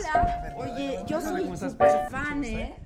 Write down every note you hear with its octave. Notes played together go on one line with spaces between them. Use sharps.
F5
D5 F#5